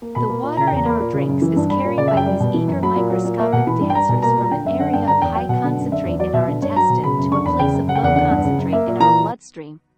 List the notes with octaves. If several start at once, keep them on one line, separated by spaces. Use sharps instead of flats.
A#3
B2 B5
A#3
A#2
C#3 A#5
G5
E2
A#5
A#3 B5
A#2
C#3
F#2
E3
G2
G3 B5
A#2
C#3 D5
E5
F#2 G5
G3
B2
E3
F#2
F#3 B5
A#2
F#3
A#2
A#3 E5
B2 F#5
E3 B5
G2
G5
G3 A#5
B2
A#3 A#5
A#2
A#5
D3 G5
F#2 E5
D3 F#5
G2 G5
D3 A#5
E2 G5
F#3 G5
B2 F#5
D3
F#2
D3 E5
E2
F#3 D5
B2 E5
D3
G2 C#5
F#3 A#5
B2
C#3 B5
F#2
D3 C#6
E2 B5
C#3 G5
F#2
C#3 F#5
G5
E2 F#5
D3 F#5
G2
C#3
F#2
A#3 E5
A#2
E3 A#5